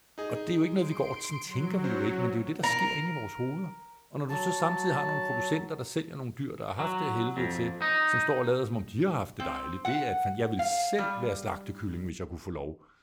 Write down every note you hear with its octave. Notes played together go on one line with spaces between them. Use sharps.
D#4 G#4
C6 D7
F#3
C#4 C5
A#4
F#3 A5
F#3
F2
D#4
C4
F#5
F5
G3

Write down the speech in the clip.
Og det er jo ikke noget, vi går, sådan tænker vi jo ikke, men det er jo det, der sker inde i vores hoveder. Og når du så samtidig har nogle producenter, der sælger nogle dyr, der har haft det helvede til, som står og lader, som om de har haft det dejligt, det er, at jeg vil selv være slagtekylling, hvis jeg kunne få lov.